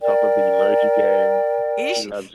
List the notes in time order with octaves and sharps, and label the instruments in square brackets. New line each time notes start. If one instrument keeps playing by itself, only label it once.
[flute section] A#4 D5 G5